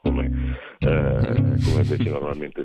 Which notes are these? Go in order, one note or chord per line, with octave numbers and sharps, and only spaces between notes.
C2 B3 C#4
D#1 A1 C#3 G#3
G#2 C#3 B3 C#4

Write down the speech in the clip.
come, eh, come, invece normalmente